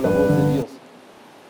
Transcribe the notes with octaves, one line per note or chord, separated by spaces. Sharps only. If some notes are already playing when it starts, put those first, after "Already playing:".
G2 B4
D3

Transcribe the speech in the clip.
la voz de Dios.